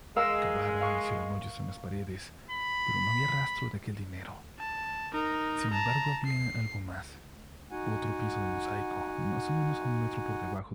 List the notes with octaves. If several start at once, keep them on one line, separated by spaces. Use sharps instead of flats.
G#3 A#4 F5 E6
F5 C#6
B5
A5
D#4 A#4
A5 A#5
C7
D#4 F#4 F#5 G#5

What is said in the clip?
Cavaron, hicieron hoyos en las paredes, pero no había rastro de aquel dinero. Sin embargo, había algo más otro piso de mosaico, más o menos a un metro por debajo